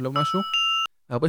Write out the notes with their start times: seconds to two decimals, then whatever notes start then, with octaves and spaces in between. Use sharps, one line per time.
0.16 E6
0.54 F7